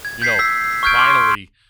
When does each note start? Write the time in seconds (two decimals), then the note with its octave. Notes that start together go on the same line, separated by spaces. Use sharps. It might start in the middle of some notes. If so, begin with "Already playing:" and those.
0.05 G#6
0.22 G6 G#6 B6 C7
0.39 E6 B6
0.83 C#6 E6 F6 G6 G#6 D7
0.99 C6 D6